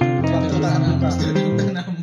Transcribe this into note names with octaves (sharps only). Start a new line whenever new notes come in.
C3 F4
F2
D#4
C4
D#3
C3
F2
C4
D#3
G3 G4 C5
A#2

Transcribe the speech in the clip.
Hmm, waktu tatap tanam. muka tanam.